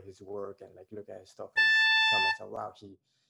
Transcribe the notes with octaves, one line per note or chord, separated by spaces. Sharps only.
A5